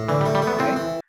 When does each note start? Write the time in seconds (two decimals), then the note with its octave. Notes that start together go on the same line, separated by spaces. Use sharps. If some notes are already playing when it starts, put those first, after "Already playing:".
Already playing: A2
0.08 D3 E3
0.21 G3
0.26 A3
0.35 G3
0.42 A3
0.47 B3
0.59 E3 C4
0.76 E3